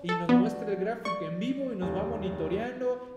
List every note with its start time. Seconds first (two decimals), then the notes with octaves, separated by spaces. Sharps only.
0.09 A4
0.29 B3 D4 F#4
1.05 D5 C#6
1.82 F1 D#2